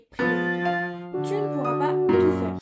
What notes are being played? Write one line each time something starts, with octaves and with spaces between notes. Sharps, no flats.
F3 B3 A6
F5
D3 D4 F#4
D#6
F#2 A#2 A#4